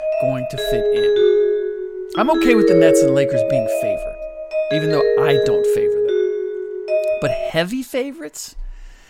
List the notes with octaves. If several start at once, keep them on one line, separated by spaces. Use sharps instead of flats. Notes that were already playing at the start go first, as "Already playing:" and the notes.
Already playing: D#5
E5
D#5
G#4
G#4
F#4
E4
G#4
A#4
A#4
C#5
C#5
D#5
E5
D#5
D#5
G#4
A#4
G#4
F#4
D#5
D#5
E5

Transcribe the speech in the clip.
going to fit in? I'm okay with the Nets and Lakers being favored, even though I don't favor them. But heavy favorites?